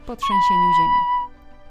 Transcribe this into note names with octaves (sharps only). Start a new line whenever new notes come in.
C#6
B5